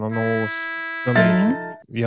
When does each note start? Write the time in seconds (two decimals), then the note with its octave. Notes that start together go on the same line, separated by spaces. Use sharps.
0.12 E4
1.16 F3 D#4 A4 E5 A6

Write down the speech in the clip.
no nulles, pilnīgi Jā.